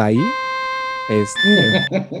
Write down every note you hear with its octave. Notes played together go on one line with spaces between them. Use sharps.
C5
A6